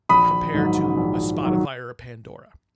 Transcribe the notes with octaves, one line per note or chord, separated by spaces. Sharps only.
A#1 B5 D#6
G#2 D#3 F#3
A#1
D#3 F#3